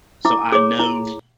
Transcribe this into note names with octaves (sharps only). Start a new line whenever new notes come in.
E4 D6
G#4 C#5 D6
E4